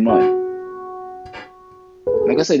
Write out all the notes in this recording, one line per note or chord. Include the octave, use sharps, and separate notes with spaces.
F#4
B4
A4
G#4
F#4